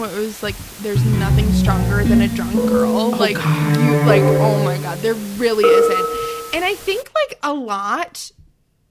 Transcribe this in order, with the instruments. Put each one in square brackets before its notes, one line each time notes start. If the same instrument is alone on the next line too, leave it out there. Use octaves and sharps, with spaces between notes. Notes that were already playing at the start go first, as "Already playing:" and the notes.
[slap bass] B2
E2
C2
F#3
A#1
A#3
[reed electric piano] A3 B4
[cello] D3 [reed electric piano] D#3
[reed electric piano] G4 C5
[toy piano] A#4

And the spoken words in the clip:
where it was like there's nothing stronger than a drunk girl. like Oh, God. you like oh my god, there really isn't. And I think like a lot